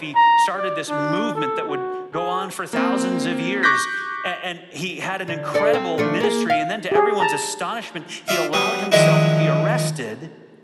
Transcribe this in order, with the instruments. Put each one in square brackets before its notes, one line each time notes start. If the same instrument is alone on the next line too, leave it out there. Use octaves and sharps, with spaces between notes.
[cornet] A#5
D5
D4
A4
F#4
G#4
[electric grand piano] A#3 C4
C#6 D6 F#6 G6 A#6 B6
[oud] D3
D3 A4 D5
C4
F3 A3 D4
A#3 G#4
F5
[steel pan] G4 G#4
A5 A#5
[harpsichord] F4 D5 E5 F5
F#3 G3 B3
D#3 F3 F#3 G#3 D4 E4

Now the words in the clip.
He started this movement that would go on for thousands of years. And he had an incredible ministry. And then, to everyone's astonishment, he allowed himself to be arrested